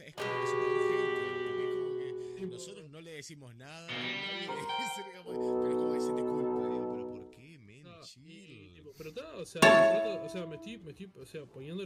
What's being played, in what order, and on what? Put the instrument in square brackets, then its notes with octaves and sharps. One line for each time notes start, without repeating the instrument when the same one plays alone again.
[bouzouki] B2 D#3 G#3 [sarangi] F#4 [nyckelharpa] G4
[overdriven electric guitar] B2 A#3
G3
[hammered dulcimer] A#4 C5
[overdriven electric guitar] G5
[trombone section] B1 F#3 B3 D#4 A4
[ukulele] E4 [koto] C#5 A5